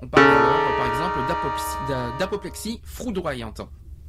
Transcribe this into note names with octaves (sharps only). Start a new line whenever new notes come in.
C#3 D#4 A4 D5